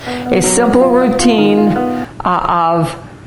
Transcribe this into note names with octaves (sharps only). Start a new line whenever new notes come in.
B3
B3
F#3
B3
F4
B3
F4
D#3
F4
B3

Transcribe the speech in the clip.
A simple routine uh, of